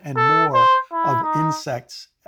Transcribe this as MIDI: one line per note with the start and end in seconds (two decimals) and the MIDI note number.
0.16 0.44 69
0.54 0.77 72
0.92 1.21 64
1.23 1.56 63